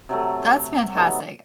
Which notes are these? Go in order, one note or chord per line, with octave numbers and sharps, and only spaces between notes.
C3 F#3 A3
C3 F#3 A3 B3 D#4